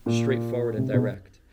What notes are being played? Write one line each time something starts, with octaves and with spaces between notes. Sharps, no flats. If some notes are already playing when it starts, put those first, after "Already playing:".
A#2
C3
B2